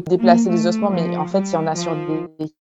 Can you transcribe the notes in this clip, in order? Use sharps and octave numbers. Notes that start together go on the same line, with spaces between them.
A#3
A3
F3
G3
F3